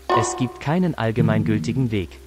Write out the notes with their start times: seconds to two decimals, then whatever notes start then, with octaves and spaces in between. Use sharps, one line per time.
0.10 F4 F#4 B5
1.19 D#3 F3 A#3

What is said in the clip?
Es gibt keinen allgemeingültigen Weg,